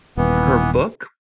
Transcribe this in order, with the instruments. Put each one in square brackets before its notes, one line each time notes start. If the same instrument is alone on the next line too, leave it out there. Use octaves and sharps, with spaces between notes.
[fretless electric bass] D#1 [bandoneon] E3 B3